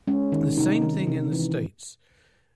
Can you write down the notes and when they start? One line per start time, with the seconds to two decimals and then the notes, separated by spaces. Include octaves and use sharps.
0.07 G#3 C#4
0.32 D#3
0.57 C3 D#4
0.82 D#3
1.07 C3
1.32 E3